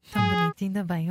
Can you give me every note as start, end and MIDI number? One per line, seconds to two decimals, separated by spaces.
0.15 0.46 68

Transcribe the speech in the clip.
Tão bonito, ainda bem.